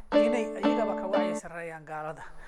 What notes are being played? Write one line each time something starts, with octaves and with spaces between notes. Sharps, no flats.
A3 D4 A4 D5
A3 D4 A4 D5
A3 D4 A4 D5